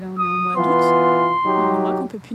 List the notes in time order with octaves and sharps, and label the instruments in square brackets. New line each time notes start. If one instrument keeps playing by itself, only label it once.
[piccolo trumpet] D#6
[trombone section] E3 B3 F4 [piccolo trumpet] C6
[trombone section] F#3 D#4 G4